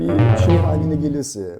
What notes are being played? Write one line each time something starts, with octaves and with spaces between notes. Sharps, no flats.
G2
A#2
A2
F#2
E3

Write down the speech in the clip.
bir şey haline gelirse,